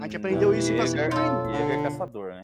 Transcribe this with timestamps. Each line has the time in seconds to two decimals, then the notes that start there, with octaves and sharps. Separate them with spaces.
0.29 F2 B2 E3 G4
1.11 F4 A4 C#5
1.52 D3